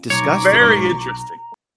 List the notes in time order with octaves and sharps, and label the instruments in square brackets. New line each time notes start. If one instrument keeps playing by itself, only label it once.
[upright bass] B1 [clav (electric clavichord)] C#5 [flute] A#5 [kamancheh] C#6 D6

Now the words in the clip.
discussed it. I Very mean, interesting.